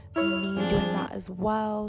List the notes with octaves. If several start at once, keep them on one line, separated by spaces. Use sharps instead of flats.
E4 C#5 F6
F3 C4 D4 G#4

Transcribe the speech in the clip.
me doing that as well.